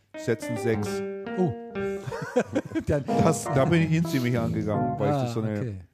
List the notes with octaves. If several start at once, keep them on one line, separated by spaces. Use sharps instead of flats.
D#4
D4
G4
G#2
G3
A#3
G3
A2 D3 G#3 A#3 B3
F4 D5 E5 F#5 A#5 C6
F#2 E3
E4
E2 G2 A#2
C#2 B2 D3 F5 A5 C6